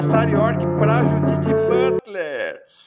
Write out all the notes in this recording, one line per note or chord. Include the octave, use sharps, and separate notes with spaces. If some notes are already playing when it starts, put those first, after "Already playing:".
Already playing: D3 F3
F#2
F#2
F3
D3
F#2
F#2
A3
F#3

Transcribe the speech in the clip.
Sara York para Judith Butler.